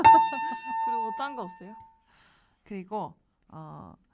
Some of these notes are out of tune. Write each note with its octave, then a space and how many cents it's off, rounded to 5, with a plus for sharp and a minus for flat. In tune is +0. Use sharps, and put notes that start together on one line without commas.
A5 +30